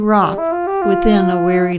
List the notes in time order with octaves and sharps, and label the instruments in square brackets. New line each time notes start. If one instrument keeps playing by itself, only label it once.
[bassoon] G3
E4
F4
G4
F4